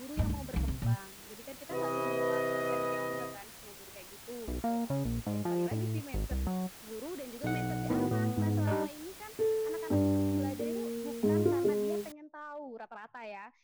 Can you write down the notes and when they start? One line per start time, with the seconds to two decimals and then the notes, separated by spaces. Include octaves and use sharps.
0.17 F#1 G#2
0.30 D2
0.54 C2 D#3
0.68 C3
0.82 A#2
1.70 C3 E3 B4 D#5
4.48 B1
4.64 A#3
4.90 C#3
5.05 A#1
5.26 G#2
5.45 F3
5.71 A2
6.14 G#1
6.31 C2
6.47 F#3
7.44 B1 F#5
7.90 A2 D#3 B3
8.11 A2 B3
8.38 G#2
8.67 G3 D4 D#4
9.39 A4
9.90 G2
10.59 A#3
11.23 G#2
11.45 F4
11.64 G#3